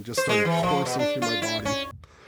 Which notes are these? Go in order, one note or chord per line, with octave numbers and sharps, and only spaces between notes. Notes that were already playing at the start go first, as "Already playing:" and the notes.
C5
G#3
E3
F3
B2
D4
F4
E4
C#4